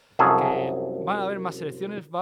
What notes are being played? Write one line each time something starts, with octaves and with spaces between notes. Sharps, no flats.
C2 F#2 F3 G#4 A4 A5